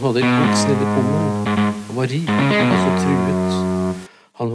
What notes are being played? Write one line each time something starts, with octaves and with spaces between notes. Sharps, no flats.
B2
G#2
G#2
G#2
G#2
C#3
G#3
B2
F#2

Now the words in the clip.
hadde et gods nede i Pommern. Han var rik, altså truet. Han